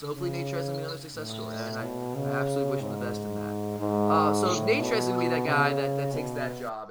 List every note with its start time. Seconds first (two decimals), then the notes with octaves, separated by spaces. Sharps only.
0.15 C#3
1.15 A2
1.82 B2
2.15 C#3
2.81 G#2
3.80 G#2
4.47 A2
4.80 B2
5.46 C#3
6.12 B2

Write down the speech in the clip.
So hopefully Natrez is going to be another success story. And I, I absolutely wish him the best in that. Uh, so if Natrez is going to be that guy that, that takes that job